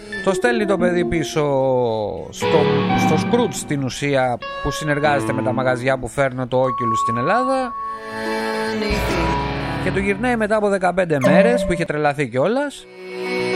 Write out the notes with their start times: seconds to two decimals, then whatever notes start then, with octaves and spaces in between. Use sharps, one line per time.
0.12 A6
0.28 F#4
0.43 F4
0.61 E4
0.80 A#3
1.02 F4
2.42 A2 F#3 G#4 B4
2.90 C3 D#3 B3 G5
3.09 G3
4.42 C#5
5.05 A2
6.64 C#6
8.90 B1 G#2 C#3
11.21 F#3 D5 C6 C7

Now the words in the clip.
Το στέλνει το παιδί πίσω στο, στο Scrooge στην ουσία που συνεργάζεται με τα μαγαζιά που φέρνουν το Oculus στην Ελλάδα. Και του γυρνάει μετά από 15 μέρες που είχε τρελαθεί κιόλας.